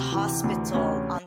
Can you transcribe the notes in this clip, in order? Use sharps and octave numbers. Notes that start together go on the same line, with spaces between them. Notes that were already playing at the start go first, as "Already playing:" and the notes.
Already playing: D2 C3
E3
D2
D2 C#4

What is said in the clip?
hospital on